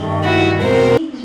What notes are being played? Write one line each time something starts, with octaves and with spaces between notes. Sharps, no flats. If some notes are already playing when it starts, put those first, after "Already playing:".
Already playing: G2 D#3 G3
E4 F#4
E2 B2 G#3 C4 A#4 C5